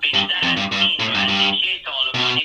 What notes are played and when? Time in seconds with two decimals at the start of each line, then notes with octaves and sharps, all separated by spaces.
0.14 G2
0.43 F2
0.57 G2
0.72 G2
1.00 A2
1.15 G2
1.29 G2
2.14 B2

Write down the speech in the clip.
بیشتر از این و اندیشه طالبانی